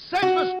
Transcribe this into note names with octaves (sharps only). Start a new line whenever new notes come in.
F#4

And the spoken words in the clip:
sexo es